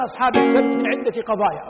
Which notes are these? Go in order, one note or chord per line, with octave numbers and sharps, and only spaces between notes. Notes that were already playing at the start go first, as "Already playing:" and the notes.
A#3 C#4 F#4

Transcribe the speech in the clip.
أصحاب السبت من عدة قضايا.